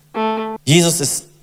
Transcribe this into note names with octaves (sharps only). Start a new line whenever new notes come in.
A3